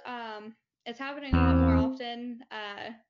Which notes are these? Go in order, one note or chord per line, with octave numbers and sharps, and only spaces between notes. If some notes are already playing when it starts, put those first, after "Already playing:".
E2 C4